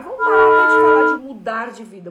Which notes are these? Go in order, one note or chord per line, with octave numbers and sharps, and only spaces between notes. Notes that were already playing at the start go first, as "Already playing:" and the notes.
D#4 A4 B5 F6